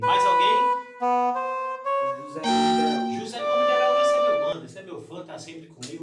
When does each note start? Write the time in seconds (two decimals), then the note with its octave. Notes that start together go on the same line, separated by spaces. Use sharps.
0.03 B4
1.01 B3
1.35 C5
1.85 C#5
2.44 A#3 F#4 G5
3.43 D5